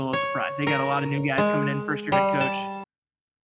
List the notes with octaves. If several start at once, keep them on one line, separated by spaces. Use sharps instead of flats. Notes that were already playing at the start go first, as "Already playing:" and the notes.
C#5
A#4
G#3
G3
A5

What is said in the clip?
little surprised. They got a lot of new guys coming in, first year head coach.